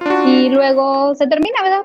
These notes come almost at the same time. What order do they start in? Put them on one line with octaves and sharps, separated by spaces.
F4 D4 F#4